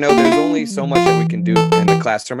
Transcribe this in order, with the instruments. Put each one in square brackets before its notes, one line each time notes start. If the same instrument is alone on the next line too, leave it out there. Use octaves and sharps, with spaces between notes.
[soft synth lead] A#3 [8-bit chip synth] G4
[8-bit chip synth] F4
E4
[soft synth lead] D4 [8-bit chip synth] F4
[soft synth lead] A#3
G3
E3
[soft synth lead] F3 [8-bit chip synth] F4
[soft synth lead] E3 [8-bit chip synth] G4
[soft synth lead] F3
[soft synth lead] E3 [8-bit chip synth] A4
[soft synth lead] F3 [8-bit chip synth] A4
[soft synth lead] E3 [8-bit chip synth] G4